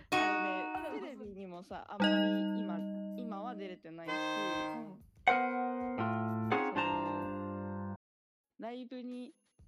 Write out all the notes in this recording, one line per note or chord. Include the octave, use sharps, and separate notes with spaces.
D#4 F#4
G3 D#4 D#5
D#3 C5
B3 A#4 C5 F#5
A2 F4
C4 C#4 D#4 F4 G#4 F#5
G2 D4 F4 C5 A5 A#5